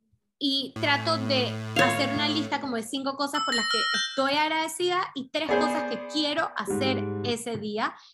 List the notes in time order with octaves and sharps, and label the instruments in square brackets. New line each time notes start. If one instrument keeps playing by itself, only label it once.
[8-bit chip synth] A2
[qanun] C#5 F5
[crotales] E6
A#6
F6
G6
[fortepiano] B3 G#4 C5 [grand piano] D5
[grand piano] G#2 G3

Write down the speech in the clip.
y trato de hacer una lista como de cinco cosas por las que estoy agradecida y tres cosas que quiero hacer ese día